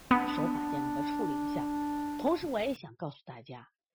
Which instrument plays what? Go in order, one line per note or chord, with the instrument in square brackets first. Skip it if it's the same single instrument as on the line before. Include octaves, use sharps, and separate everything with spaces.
[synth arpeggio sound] B3 [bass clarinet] D4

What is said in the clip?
手法先给他处理一下。同时，我也想告诉大家，